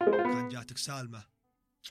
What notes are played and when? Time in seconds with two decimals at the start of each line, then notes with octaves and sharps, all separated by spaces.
0.01 F4
0.07 G#3
0.13 C5
0.19 F4
0.25 B3